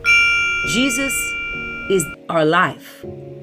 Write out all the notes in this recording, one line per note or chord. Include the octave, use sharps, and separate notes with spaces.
F6 D7 E7 F7